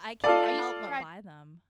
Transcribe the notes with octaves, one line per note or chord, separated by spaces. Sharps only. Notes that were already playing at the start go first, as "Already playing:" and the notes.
F4 A4 D5